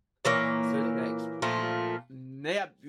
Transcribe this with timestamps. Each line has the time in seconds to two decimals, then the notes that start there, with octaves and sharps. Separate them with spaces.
0.25 A#2 E3 A#3 C#5
1.42 A#2 F3 A3 F4